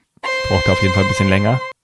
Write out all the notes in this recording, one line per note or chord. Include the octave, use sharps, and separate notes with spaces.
C5 C6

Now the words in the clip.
braucht er auf jeden Fall ein bisschen länger.